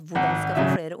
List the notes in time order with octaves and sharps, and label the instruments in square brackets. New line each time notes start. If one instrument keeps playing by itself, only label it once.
[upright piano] G#1 F#5
C#3 F#3 E5